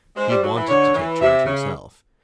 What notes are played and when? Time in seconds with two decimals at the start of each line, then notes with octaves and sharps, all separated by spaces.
0.16 G#3 C5
0.30 G3
0.42 F#3
0.56 E3
0.68 D3 C#5
0.94 E3
1.21 C3 E5
1.46 C#3